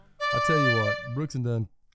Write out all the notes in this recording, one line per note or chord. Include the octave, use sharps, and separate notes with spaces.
D5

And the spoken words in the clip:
I tell you what, Brooks and Dunn